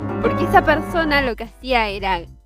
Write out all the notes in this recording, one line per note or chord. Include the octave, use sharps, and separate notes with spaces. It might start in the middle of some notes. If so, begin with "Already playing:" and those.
Already playing: G#2 C#4
G3
G#2 C#5
G#2
G#2
G3
C3
C3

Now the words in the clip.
Porque esa persona lo que hacía era